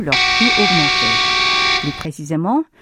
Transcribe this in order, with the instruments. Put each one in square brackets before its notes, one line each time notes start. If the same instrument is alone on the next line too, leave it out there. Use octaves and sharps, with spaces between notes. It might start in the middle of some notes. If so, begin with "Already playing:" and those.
[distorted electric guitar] F#4 G4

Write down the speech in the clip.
leur prix augmenter. Plus précisément,